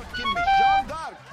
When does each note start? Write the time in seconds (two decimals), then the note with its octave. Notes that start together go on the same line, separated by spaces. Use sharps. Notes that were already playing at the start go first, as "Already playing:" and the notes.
0.14 F#6
0.25 C#6
0.36 F5
0.46 G5